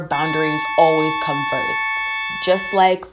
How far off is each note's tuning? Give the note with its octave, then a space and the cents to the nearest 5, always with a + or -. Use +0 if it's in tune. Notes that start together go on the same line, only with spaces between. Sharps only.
A5 +0 C#6 +0